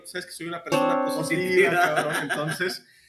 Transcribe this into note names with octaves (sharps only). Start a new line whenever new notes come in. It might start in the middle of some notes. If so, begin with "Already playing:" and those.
C4 D4 C5 C#5